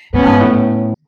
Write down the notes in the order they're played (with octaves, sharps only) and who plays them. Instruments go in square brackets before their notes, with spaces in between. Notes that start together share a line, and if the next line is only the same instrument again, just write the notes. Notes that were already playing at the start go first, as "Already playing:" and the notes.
[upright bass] A2 [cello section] B3 C#4
[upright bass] G#2
A2